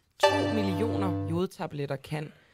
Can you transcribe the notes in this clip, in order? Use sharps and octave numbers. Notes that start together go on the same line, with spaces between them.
G2 G4 D5 A5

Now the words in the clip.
2 millioner jodtabletter kan